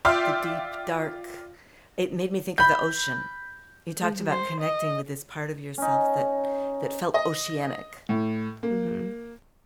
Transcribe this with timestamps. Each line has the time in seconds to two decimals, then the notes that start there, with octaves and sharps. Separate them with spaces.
0.05 F4 D5 E5 G5 C6 F6
2.58 B5 G6
4.30 C5
4.61 D#5
5.78 C#4 D#4
7.14 D#5
8.09 A2
8.63 A#3